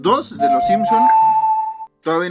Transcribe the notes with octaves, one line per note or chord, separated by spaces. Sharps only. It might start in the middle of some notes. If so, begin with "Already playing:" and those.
F5
A5